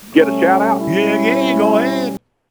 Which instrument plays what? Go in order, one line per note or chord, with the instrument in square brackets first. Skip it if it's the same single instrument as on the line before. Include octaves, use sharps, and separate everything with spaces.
[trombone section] B2 G3 A3 C#4
C#4 E4